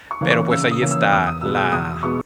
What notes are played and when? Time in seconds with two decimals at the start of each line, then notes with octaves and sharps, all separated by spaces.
0.11 C#6
0.21 E3 A#3 C#4
0.31 C#6
0.51 C#3 E6
0.71 D#6
0.81 E3 A#3 C#4
0.91 E6
1.12 E2 D#6
1.27 D#6
1.41 B2 G#3 B3 E6
1.56 E6
1.72 E2 D#6
2.02 B2 G#3 B3 C#6